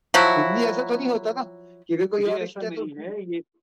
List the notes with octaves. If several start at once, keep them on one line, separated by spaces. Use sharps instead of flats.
F3 F#3 E4 F#4